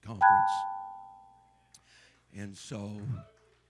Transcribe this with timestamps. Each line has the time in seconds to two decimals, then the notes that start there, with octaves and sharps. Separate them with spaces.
0.21 G5 A5 B5 F#6 G#6